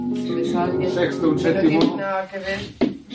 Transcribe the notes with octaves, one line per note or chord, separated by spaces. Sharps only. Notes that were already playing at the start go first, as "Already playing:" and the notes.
Already playing: F#1 B3
G#3
C#3 F4
F2
G#4
F#1 F#4
G#3
G#4
C#3
F#4
F2
F#1
G#3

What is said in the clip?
Si ves a alguien Un sexto, un que no séptimo. tiene nada que ver